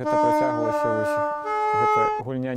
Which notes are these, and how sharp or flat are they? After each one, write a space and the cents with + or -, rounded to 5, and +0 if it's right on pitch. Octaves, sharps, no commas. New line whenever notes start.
D#4 -45
D4 +20
G#4 +45